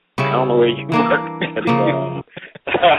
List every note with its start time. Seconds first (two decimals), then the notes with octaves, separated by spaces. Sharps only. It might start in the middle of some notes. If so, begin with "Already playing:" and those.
0.18 C#3 G3 C#4 E4
0.92 E3 A#3 D4
1.67 C#3 F3 A#3